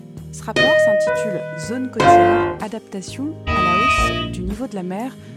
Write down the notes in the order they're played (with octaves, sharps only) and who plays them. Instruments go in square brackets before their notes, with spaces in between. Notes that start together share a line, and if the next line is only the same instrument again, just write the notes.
[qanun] D#5
[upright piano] B4
[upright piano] G1 F4 [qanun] C5
[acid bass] D#2 [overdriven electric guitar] E4 [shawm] D#5
[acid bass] A#1